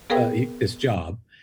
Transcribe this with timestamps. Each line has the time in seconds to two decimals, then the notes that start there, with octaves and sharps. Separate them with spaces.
0.10 B3 G#4 A#4 B4 F5 G5